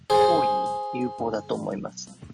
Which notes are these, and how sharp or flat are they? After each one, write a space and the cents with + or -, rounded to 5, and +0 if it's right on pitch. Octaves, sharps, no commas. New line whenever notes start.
G#4 +0 C5 +5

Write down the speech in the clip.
大いに有効だと思います。